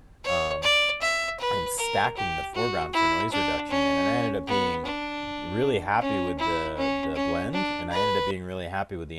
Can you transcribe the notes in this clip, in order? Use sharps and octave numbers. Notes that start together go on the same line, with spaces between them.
C#5
D5
E5
B4
A#4
G4
F#4
E4
D4
C#4
B3
D4
C#4
E4
C#4
C#4
D4
B4